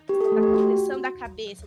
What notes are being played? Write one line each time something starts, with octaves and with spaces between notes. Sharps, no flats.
G4
A4
A3
G4
F#4